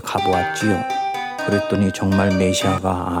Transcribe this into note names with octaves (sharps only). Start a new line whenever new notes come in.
G4
D#3
C4
G4
B3
D#4
D#4
D#4
D5
C#3